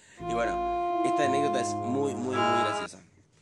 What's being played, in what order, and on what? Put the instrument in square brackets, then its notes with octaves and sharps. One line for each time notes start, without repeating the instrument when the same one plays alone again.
[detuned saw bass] A1 [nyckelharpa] F4
[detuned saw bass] E4
G#2
[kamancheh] G#3 F6 [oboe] E4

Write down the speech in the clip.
Y bueno, esta anécdota es muy, muy, muy graciosa.